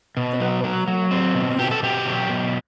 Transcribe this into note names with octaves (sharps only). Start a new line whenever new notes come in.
B2
F#3
F#3
F#3
C4
B2
B2 G4
A4
B2 G4
F#3
B2